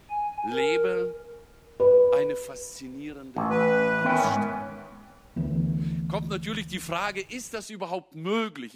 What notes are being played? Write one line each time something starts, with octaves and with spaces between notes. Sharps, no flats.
G#5
A#4
B4
A1
B4
D#3 B3 C#4 E5 G5
G#2
D2 E3 B3